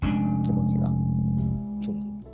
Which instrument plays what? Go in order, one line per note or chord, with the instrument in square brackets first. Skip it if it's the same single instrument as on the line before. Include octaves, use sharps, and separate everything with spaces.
[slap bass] F1 C#4 D4 [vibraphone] G#3